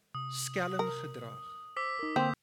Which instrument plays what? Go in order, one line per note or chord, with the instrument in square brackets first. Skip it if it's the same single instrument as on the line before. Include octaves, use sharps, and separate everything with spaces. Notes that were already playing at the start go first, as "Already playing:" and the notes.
[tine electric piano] C3 [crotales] D#6
[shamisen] A#4
[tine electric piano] C5 [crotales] D6 E6 B6
[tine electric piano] D#4 A#4
[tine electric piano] D3 A#3 D#6 [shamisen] C4 [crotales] G6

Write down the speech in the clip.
skelm gedrag.